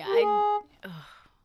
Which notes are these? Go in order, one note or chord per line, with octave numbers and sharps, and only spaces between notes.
G4
A#4
G#4